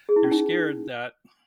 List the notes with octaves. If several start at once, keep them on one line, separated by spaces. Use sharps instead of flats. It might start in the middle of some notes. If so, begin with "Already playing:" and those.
G#4
E4
C#4
D#4